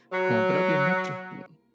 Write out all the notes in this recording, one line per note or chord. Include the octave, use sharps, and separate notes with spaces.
F#3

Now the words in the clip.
como propios nuestros.